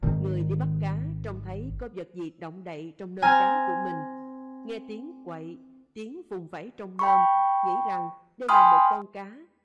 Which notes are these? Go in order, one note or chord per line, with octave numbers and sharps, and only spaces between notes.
G#1 D#3
C4 G#5 A#5 F6
G5 B5 C#6
G5 G#5 B5 C6 D#6 F6